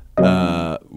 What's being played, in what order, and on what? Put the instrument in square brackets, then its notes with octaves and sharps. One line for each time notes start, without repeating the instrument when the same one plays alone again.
[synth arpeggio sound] C3 F#3 A#3 C#4 D#5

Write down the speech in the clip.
uh,